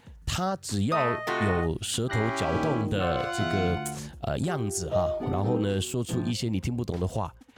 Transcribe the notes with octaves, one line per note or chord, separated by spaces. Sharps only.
A3 D#5 D#6
C3 A3 F4 F#4
C#4 E4 G4 F#6 A#6 C7
A#2 D#3
F4 C5 D5 F#5 E6
E2 E5
D2
F4 G4
F4 D#5
B3 D4 G4 D5 D#5 F#5
G3 B3 C4 D#4 A4
F#4
G#2 C3 F3 D4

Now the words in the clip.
他只要有舌头搅动的这个呃样子哈，然后呢说出一些你听不懂的话，